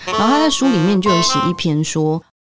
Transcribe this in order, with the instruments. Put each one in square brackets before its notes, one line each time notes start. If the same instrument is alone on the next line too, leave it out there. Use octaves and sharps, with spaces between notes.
[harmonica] F#3
[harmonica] A3 [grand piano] C#6
[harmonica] F3
[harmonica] A3 [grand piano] C6
[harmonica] C4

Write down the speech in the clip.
然后他在书里面就有写一篇说，